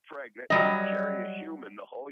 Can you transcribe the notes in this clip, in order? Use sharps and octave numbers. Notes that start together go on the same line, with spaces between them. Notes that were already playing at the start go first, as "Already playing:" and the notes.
F#3 G3 D#5